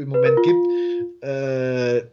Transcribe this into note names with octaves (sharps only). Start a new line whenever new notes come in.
B4
A#4
F4
F4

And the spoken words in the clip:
im Moment gibt, äh,